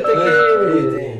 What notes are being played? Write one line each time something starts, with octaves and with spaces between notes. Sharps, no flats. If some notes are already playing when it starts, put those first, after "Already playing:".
D5 E6
E6
D5 F#6
F#6
D5 E6
B4
E4